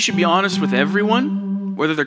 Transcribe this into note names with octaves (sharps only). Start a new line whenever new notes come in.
G3
F#3
G3